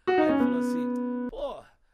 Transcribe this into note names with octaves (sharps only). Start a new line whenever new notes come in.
F#4
D#4
C#4
B3